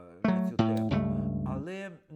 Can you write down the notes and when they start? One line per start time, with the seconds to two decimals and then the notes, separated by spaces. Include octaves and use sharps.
0.24 F#3 A3
0.59 A2
0.91 C#2 G2 A3